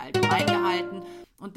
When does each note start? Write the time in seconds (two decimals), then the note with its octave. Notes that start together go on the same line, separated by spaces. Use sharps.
0.14 F#4
0.23 A#4
0.31 F#4
0.39 D4
0.47 F4